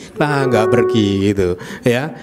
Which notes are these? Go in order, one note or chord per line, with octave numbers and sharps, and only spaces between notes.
A4
G#4
F#4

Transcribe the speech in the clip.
nah nggak pergi gitu ya.